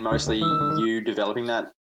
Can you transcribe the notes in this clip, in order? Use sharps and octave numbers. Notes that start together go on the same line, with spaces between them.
D2 D3
D#2 D#3
E3 E6
D#3
D3
D#3